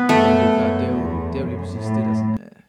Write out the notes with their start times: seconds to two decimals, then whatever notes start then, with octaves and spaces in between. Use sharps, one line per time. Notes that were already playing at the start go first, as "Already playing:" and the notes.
Already playing: B3 B4
0.09 F#2 A3 A4
0.52 F#2
0.93 E2
1.34 F#2
1.75 A2